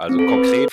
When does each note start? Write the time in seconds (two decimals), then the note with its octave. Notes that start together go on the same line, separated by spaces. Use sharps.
0.09 C4
0.19 A4
0.29 B4